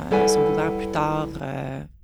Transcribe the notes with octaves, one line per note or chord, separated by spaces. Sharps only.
G3 E4 A4 B4 F#5 G#5